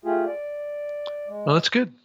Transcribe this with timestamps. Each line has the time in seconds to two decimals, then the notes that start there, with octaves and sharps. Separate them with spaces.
0.05 A3 F4 G4 G#4
0.26 D5
1.28 G#3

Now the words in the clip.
Well, that's good.